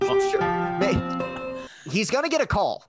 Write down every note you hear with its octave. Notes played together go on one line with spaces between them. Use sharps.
G4
F3
C4
C5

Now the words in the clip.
sure. He's gonna get a call.